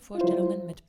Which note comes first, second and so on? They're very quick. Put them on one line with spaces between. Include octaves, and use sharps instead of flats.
F4 E4 C5 F#3